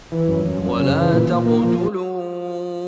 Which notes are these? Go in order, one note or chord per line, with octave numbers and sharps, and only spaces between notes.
E3
F#2
F#2
F#2
C#3
E3
A#2
A#2
A#3
F3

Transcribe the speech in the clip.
ولا تقتلوا